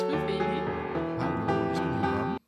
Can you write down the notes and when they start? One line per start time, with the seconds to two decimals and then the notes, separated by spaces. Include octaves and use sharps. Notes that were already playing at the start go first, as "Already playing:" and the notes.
Already playing: F#3 A4
0.13 D#2
0.40 F#3 G#4
0.67 E1
0.95 E3
1.21 F2
1.48 E3 G4
1.76 F2
2.03 F2 G4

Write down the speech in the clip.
ich bin Feli. Hallo und ich bin Joram.